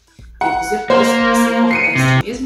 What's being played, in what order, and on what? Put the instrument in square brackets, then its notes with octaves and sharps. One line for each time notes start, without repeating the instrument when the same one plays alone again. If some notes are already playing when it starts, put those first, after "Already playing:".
[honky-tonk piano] F#5
[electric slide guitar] A#3 [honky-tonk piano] C5
[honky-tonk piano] C7 C#7 D#7
[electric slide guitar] C3